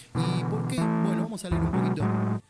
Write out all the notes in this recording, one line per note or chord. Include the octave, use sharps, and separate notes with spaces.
B2 D3 E3
E3 A3
C#2 F#2 E3 F3
B2 F#3 G#3
A2 F#3 G#3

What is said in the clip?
¿Y por qué? Bueno, vamos a leer un poquito